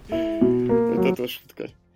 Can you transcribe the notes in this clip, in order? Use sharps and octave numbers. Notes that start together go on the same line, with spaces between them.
E4
B2
A#3
F#3